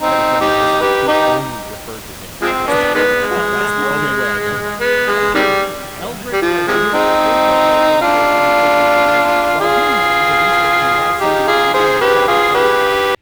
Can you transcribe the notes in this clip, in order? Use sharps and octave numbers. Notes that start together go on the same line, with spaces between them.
C4 D#4
D#4 G4
G4 B4
D#4 G4
F3 G#3 C4
B3 D4
D#3 G#3 B3
G#3
B3
G#3
C3 D#3 G3
G3
F3
C3 F3 G#3
C4 D#4
D4 F4
F4 G#4
D#4 G4
F4 G#4
G#4 C5
G4 B4
F4 G#4
G4 B4